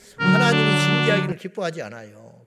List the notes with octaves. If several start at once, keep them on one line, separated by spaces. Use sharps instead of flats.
D3 F#3 A#4
D4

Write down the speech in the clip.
하나님이 징계하기를 기뻐하지 않아요.